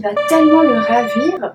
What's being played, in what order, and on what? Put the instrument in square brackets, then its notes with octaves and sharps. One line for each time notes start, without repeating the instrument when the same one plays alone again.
[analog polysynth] D5